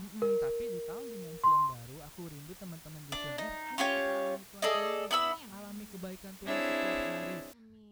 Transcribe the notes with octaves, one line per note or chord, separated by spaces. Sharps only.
A#4
C6
D4
D#4
C#4 F4 G4 C#5
G#4 A4 D5 D#5
B3 E4 B5 E6
C4 D4 E4 G#4 C#5 E5